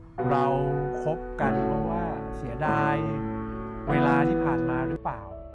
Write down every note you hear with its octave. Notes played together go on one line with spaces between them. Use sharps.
B2 B3 F#4
A2 A3 C#4 F#4
A2 A3 C#4
E3 B3 E4